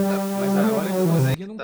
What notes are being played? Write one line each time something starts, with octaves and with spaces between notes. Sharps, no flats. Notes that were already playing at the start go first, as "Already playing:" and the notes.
Already playing: G3
A3
G3
F#3
E3
C3